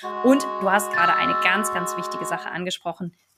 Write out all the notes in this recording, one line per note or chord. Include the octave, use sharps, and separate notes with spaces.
G#3 F#4
E6 A6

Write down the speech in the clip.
Und du hast gerade eine ganz, ganz wichtige Sache angesprochen.